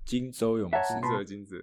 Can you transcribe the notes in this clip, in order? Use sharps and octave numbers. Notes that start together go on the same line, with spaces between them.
C#5 E5 F#5 A5 A#5
B2 A5 B5 C6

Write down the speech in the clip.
金州勇士，金色金色。